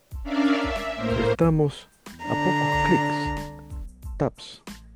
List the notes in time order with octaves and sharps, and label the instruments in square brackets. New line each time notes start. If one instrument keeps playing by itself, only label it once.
[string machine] C#4 D4 A#4 D5 E5 F5
E5
A2 A#3 A#4 C5
[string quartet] D3 D4 A#5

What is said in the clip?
Estamos a pocos clics, taps